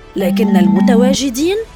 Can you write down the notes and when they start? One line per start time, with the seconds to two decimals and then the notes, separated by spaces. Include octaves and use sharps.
0.20 G3
0.43 A3
0.48 G3
0.67 A3
0.76 G3 B3